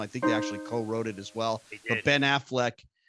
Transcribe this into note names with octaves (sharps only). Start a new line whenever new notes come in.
D#4 C5